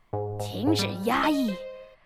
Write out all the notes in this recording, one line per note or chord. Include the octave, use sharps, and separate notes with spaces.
G#2
G#2
G#2
G3
D#5
C5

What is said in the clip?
：“停止压抑，